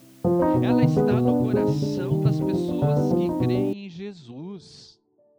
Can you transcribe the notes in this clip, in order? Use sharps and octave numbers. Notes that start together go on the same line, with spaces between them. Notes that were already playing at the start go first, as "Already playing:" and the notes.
F3
C4 D#4
B2
B3 D#4
D#3
G#3 B3
B2
B3 D4
B2
G#3 C4 D#4
D3
G#3 D4
C3
D#3 G3
D#3
G3 C4 D#4
F3
B3 D4
D3
G3 B3 D#4
F3
C4 D#4
B2
G3 D4